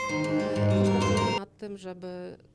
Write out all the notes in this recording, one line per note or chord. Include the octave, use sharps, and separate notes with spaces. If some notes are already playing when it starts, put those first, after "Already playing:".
Already playing: C5
D#3
G#2
G3
G#2
G3
F2 A#4
F2 C5
A#4